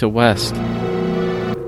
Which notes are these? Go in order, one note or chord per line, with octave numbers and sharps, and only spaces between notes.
A#2 F3 G#3
E5 F#5
D5 E5